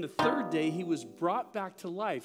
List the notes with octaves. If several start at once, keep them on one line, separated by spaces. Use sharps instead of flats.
G3 B3 D#4 F4